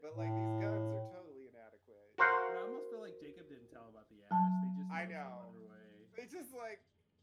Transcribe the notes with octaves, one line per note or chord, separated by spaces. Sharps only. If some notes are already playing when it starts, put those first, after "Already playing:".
A2
F#4 A#4 C5 F5 F#5
F#3 A5